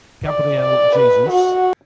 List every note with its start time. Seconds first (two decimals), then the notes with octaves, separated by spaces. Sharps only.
0.25 D5
0.60 D5
0.95 B4
1.29 F#4